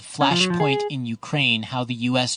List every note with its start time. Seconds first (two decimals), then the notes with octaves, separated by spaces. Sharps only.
0.21 C#4
0.31 F3
0.40 F#3
0.50 F3
0.60 G#4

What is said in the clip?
Flashpoint in Ukraine: How the U.S.